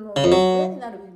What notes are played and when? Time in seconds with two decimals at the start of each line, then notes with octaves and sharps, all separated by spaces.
0.16 C#3
0.24 F2
0.32 F#3